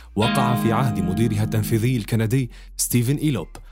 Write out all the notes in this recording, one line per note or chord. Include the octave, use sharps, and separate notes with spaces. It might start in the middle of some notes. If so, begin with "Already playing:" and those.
D#2 G#3 A#3 D#5 F5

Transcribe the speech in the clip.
وقع في عهد مديرها التنفيذي الكندي ستيفن إيلوب.